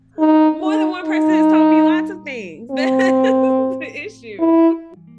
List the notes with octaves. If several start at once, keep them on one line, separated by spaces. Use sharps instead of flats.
D#4
D#4
D#4
C4
E4